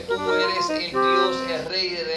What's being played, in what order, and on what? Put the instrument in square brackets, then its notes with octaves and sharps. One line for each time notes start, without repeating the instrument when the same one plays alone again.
[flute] A#4
[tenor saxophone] D4
[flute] A#4
[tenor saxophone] D#4
F4
F4
D#4
[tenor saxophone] C4 [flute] G4